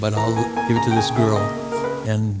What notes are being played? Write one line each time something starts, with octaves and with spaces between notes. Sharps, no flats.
E3 A#5
A#3 G#5
A#3 G#5
C#3 A#5
G5
C#3 G#5
C#3 E5
A#3 D#5
A#3
C#3 A#4
B4